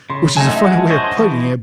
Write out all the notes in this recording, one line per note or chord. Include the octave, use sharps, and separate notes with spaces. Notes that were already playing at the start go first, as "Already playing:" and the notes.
C#3 C6
F#3 A3 D#4 G#5
D#5
E5
G#3 F#5
A5
C#4 G#4 C5 D#5 C#6
C6
E3 C#6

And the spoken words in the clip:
which is a funny way of putting it.